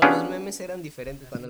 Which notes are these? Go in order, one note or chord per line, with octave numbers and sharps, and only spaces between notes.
B3 C#4 D4 F4 G4 G#4